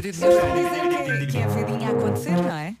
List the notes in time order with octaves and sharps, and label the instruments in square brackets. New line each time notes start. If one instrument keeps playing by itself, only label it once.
[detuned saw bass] F4 [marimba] C5
[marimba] C#3 G6 A6
[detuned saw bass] G#2
[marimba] C3
B3 A#4
[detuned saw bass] F3